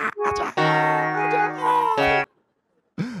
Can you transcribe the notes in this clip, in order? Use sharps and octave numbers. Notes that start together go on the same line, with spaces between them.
F#4 G#4
D#3 C#4 F#4 D#5
G#4 G#5 F#6
A5 B5 C6
C#3 D#5 F#5 G5